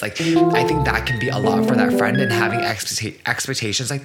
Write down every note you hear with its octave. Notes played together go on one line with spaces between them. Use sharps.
E3
F4
A4
C2
A#6
C3
A3
B3
G3
G#6
F4
F5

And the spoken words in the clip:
Like I think that can be a lot for that friend, and having expect- expectations like